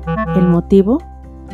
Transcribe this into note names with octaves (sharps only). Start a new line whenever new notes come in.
E3
A3
E3